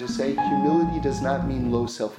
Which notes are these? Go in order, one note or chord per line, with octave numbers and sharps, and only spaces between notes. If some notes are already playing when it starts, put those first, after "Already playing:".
A#3
D4
G#5
G3
F3
A#1
G#2
F3
A#1
G#2